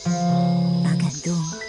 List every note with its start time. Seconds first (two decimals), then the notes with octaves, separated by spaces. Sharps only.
0.05 F3
0.29 C#3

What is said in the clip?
把感动